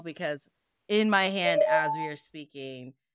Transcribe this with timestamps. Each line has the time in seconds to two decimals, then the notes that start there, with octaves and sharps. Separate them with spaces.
1.45 D5
1.56 D#5
1.67 A5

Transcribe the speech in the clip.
because in my hand, as we are speaking,